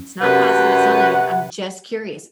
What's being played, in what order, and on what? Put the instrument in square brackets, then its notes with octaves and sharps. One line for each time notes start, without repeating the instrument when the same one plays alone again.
[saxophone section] F#2 B4 [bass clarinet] C3 [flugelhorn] F#5